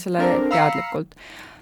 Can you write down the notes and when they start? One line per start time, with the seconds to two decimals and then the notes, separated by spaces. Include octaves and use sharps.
0.19 C4 D4 A4 A#4 C5
0.51 F5 A#5 B5 E6 C7 C#7